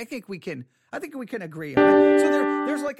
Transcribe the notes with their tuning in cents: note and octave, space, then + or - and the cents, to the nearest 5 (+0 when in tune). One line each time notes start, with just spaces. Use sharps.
D4 +0 G4 +0